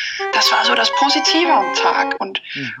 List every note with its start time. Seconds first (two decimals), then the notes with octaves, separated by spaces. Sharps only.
0.19 G4
0.33 C5
0.46 C#6
0.64 C#5
0.93 B5
1.10 G5
1.27 G4
1.44 C#4
1.61 C5
1.77 A#4
1.94 C#4